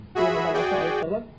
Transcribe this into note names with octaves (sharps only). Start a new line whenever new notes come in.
F#4 G#4 E5 B5
F#4 G#4 D5 G5